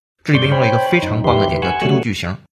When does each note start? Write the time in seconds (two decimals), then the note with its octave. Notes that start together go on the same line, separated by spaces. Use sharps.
0.35 G2 C#3 D5 C6 C#6 G6
0.52 C5 C#5 G5 B5
1.02 F#2 D#4
1.24 E2 D#3 G4 B4 E5 C6
1.62 F#5 G#5 C#6 E6 F#6
1.82 F#3 G3 A3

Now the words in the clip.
这里边用了一个非常棒的点叫突突句型，